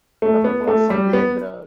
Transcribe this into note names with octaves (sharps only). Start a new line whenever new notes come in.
A3
B3
A3
G3
B3